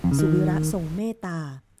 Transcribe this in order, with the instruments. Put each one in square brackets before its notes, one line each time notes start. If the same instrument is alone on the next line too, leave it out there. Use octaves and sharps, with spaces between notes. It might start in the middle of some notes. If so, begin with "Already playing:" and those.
[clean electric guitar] F2
C#3
D#3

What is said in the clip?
สุวิระทรงเมตตา